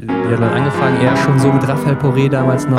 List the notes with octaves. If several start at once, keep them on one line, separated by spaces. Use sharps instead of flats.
F#3 A#3 C#4
G#2
F3 G#3
G#2
F3 G#3
F2
C#3 E3 G3 C4
F2
C#3 E3 G3 C4
G#2
D#3 G3 B3
G#2
D#3 G3 B3
D3
F3 G#3 B3 E4
D3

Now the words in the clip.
Biathlon angefangen, eher schon so mit Raphael Poré damals noch.